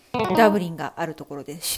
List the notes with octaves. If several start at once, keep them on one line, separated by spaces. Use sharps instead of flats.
B3
A3
F#4
F#3
D#4